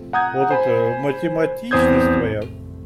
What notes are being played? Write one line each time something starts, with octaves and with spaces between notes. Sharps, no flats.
F#5 A#5 D#6 G6 G#6
C5 G#5 B5
E2 C4 C5 D#6 G6 G#6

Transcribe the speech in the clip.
вот эта математичность твоя,